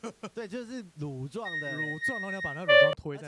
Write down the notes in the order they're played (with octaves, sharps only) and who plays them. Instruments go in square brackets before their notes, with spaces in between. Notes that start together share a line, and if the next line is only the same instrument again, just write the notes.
[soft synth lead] A#6
[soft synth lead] C#5 [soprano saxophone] D5